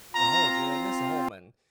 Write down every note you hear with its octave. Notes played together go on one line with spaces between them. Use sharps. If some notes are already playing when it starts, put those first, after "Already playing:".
C4 F4 A#5